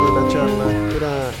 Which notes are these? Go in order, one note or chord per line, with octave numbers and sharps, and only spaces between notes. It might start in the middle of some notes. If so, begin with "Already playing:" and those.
Already playing: G2 C6
C4
G#3
G#2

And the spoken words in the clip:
de la charla era